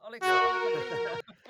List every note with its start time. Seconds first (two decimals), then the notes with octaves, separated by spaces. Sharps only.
0.22 F#4 A#4